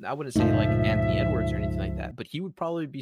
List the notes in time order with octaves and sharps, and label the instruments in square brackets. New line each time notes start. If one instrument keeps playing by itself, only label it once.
[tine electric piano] C#2 F3 [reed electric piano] G2 D#4 [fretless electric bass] A#2 A3 [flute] E5